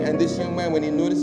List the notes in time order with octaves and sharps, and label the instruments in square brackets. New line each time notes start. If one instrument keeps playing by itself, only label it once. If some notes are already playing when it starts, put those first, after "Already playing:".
Already playing: [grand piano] C3 G3 A#3 D#5
C#5
C5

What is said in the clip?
And this young man, when he notices